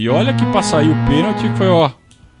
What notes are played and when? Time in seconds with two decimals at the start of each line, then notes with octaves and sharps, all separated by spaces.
0.09 A#2
0.25 A#2
0.41 B3
0.57 G#3
0.73 A#2
0.91 A#2
1.07 B3
1.22 G#3
1.39 A#2
1.55 A#2